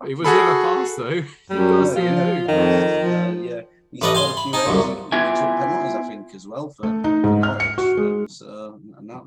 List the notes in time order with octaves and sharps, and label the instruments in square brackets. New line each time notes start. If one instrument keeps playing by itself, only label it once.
[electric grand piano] F#4 G#4 A4 B5
[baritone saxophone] F#2 [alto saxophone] G3
[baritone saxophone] F3 [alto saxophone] F4
[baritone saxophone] F2 [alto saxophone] D#3
[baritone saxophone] F3
[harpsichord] A1 A2 B4 D5 D#5
F5 G#5 C6
B5
D#4 G#5 A5
C2 F#2 A#2
[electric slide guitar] B3 E4 F4 G4 E5 G#5
[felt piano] A3
D#4
G#2
F6
C#7
F#4
G#3